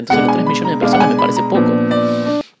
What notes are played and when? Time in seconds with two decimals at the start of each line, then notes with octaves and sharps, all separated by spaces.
0.10 B2 G#3 D4 F#5
0.28 G#5
0.46 B5
0.65 A#5
0.82 B2 G#3 D4 F5
0.93 F#5
1.00 G#5
1.19 B5
1.36 A#5
1.54 A#2 F3 B3 D4
1.91 D5
2.26 D4